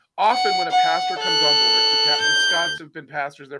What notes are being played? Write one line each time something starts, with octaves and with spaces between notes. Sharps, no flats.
F#5
F#5
A4 F#6
G6